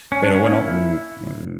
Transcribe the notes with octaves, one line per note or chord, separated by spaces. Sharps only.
C#4
D4
C#4
A#3
E4